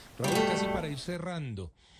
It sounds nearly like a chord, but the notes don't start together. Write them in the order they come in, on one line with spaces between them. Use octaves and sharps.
G3 B2 G2 A3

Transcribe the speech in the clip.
Raúl, casi para ir cerrando,